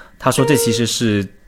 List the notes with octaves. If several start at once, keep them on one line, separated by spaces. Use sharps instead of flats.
A#4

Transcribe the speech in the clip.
他说这其实是